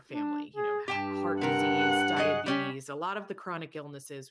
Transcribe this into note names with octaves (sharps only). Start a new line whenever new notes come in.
D4
G#4
G2 G4 G5 A5
C3 A#4 F#5
F#3 G#4 D#5
G3 C#4 G4